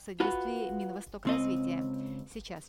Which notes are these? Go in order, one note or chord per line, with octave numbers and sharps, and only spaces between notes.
F4 F#4 B4
C#2 C4 D#5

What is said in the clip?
содействии Минвосток развития. Сейчас